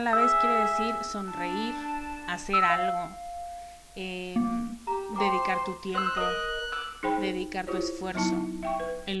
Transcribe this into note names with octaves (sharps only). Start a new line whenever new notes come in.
G#4 E5 E6
D4 A5
E6
F5
A#3
G4 A#5
C5 G5 A#5 C6 D6
C5 E6 F#6
A#4 D#5
D6 E6
D#4 G#4 C5 G5 B5
E4 F4 G4 C5 C#5
F#3 B3 D#4 E4 A5
E5 G5 C#6
B4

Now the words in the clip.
la vez quiere decir sonreír, hacer algo, em, dedicar tu tiempo, dedicar tu esfuerzo, en